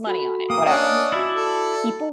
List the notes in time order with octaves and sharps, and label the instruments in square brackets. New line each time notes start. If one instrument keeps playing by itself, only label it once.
[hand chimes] F#4 A4 B5
[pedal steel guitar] A#3 [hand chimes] F5 G5 A#5 [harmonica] D#6
[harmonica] C#4 D4 D#6 [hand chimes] D5 D#5 F5
[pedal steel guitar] E4 D5 E5 [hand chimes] F#4 B5 E6
[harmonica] A4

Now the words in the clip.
money on it, whatever people